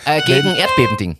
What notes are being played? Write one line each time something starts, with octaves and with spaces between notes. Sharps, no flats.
F#5
C5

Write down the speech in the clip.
Äh, gegen wenn, Erdbebending.